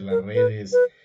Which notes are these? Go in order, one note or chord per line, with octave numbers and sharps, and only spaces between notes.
A#4
B4
B4